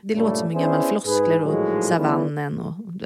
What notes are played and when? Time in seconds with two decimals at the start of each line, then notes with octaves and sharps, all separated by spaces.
0.14 G2 A#2 C#3 G3 A3
0.54 B3 C#4 D4 E4 G#4 C5
1.06 G#2 G#4 B4
1.44 A#1 A2 D#3 F3 F#3 G#3
1.96 C#3 E3 G3 A3 B3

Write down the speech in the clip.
Det låter som en gammal floskler och savannen och